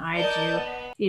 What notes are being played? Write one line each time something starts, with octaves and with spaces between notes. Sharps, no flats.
A#4 D5 D#5 A5 G6
B3